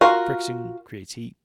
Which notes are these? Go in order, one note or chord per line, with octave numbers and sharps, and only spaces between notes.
F4 F#4 A#4 F5